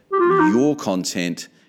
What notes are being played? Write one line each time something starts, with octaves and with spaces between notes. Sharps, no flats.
G4
F4
G4
D#4